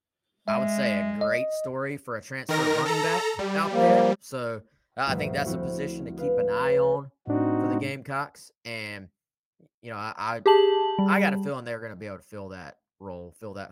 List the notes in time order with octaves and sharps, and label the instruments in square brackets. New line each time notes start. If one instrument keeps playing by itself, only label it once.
[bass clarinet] G#3 [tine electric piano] E5
[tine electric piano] D#5
[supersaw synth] D#3 A#4 A#6
A4 A#5
G3
[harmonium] F3 A#3
[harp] D#1 D2 G2 F3 E5 C7
F3 C4 E4 F#4
G#4 B4 F5
B4 A6
[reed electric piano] A2 A3 D4 [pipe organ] C4 D#4 F#4
[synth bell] G4 G#4 A5 F#7
G3